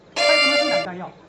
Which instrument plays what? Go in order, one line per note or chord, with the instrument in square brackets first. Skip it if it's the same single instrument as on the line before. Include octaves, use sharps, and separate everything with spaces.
[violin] D5 F5